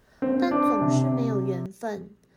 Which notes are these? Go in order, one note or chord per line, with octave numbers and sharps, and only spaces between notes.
C4
D4
C3